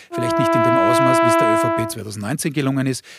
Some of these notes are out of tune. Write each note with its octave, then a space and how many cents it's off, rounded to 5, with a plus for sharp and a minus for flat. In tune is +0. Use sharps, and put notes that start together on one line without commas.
E4 +10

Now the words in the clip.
Vielleicht nicht in dem Ausmaß, wie es der ÖVP 2019 gelungen ist,